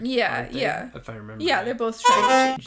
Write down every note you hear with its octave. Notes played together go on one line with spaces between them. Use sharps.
B4
C5
G#3
B4
C4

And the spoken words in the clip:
Yeah, they? yeah. If I remember. Yeah, right. they're both trying to change.